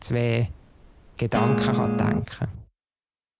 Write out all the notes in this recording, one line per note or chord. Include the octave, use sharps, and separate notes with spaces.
A#2 G#3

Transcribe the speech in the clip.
zwei Gedanken kann denken